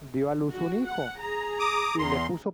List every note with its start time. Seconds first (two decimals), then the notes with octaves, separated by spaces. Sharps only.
0.51 F#4
0.86 F#5
1.19 G#4 A#5
1.59 D6 D#6
1.99 E2 C6